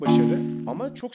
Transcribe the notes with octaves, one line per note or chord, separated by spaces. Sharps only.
D#3 A#3 C#4 F4 G#5